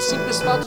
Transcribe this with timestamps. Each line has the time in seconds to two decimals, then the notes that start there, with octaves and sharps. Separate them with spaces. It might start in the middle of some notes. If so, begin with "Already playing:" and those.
Already playing: B4
0.09 A2 E3 G3
0.41 D3 F3 B4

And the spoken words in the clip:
simples fato